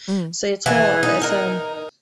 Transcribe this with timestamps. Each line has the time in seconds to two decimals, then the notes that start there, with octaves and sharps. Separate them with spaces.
0.66 E3 G#4
1.03 D#4
1.22 D#4 A#4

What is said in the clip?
Mm. Så jeg tror, altså,